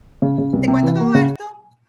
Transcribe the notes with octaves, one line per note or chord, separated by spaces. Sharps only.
C#3
C#3
C2
C3
E3
A#3
C#3